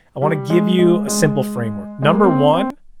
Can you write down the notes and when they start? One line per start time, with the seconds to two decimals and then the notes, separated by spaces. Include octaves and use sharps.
0.22 G3
0.50 G#3
0.79 G#3
1.08 G#3
2.02 G#3
2.13 A#3
2.24 C4
2.53 C4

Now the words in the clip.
I want to give you a simple framework. Number one,